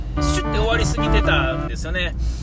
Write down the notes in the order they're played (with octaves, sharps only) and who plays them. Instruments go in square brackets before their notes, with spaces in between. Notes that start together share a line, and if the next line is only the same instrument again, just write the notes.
[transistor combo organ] D2 D4
D3 A3
D2 E4
D3 A3 D4
E4
D4
D2 E4
D3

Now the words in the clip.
シュッて終わりすぎてたんですよね。